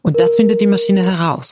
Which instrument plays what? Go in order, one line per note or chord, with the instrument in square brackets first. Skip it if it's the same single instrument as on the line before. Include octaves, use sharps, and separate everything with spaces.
[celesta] A#4